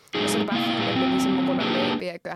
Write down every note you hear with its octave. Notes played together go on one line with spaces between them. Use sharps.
F#3 G#3 A3 D#4 G#4
A#3 B3 E4 F5
A#2 G3 E4 G#4 B4 F5
F#3 C4
A#3 D4 D#4 G4 G#4 B4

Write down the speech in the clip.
Og så er det bare fint, at man ligesom runder ham af ved at gøre